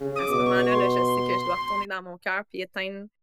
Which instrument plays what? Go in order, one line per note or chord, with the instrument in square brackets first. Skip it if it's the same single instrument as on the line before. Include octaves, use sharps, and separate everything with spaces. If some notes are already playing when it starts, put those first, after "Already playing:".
Already playing: [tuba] C#3
[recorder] D#6
D6
[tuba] B2
[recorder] D6
C#6
C6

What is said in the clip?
À ce moment-là, là, je sais que je dois retourner dans mon cœur puis éteindre